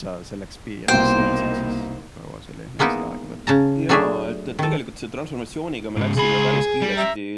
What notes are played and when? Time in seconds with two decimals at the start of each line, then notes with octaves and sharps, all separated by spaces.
0.88 C2 B2 A#3 B3 D#4 C5 G5
2.79 G#3 A#3 B3 D#4 E4
3.47 C#3 A5 A#5
3.89 F#3 A3 D4 G#4 D5 E5
4.59 D#3 A4
5.97 G#2 C#3
6.17 C#2 G#4 B5
6.82 G3
6.98 E5 A#5